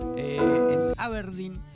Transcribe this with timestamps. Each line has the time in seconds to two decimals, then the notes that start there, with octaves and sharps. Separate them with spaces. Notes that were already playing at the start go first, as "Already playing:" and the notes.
Already playing: B3 E4
0.38 B3 E4 B4